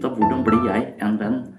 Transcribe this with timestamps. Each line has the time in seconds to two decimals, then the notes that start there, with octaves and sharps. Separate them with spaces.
0.21 F#2 E3 A5
0.48 E6
0.53 D6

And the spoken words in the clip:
ut av hvordan blir jeg en venn